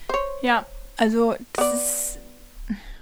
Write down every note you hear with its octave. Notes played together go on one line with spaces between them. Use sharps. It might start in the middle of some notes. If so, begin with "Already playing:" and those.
C5 C#5
B3 D5